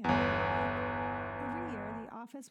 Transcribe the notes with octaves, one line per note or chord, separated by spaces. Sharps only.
G1 E2